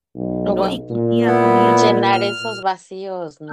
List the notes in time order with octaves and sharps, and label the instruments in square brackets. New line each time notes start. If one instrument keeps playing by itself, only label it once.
[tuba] B1
A#2
[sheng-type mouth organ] B3 E4
F6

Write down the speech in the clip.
¿No? Y comía, comía. Llenar esos vacíos, ¿no?